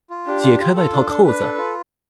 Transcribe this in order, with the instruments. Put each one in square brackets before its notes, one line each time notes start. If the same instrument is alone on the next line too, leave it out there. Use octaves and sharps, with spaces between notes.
[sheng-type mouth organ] F4
[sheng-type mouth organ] D4 [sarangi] G4
[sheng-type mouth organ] F4
F4
[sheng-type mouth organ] F4 [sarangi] A4
[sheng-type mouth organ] D4
D4
[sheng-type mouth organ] D4 [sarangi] B4
[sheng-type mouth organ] A4
F4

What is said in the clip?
解开外套扣子，